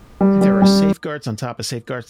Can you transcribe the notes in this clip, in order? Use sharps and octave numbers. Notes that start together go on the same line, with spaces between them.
G3
G3
G3